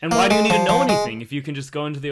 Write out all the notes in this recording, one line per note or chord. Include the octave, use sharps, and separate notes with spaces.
A#3
G#3
F3
F3
G#3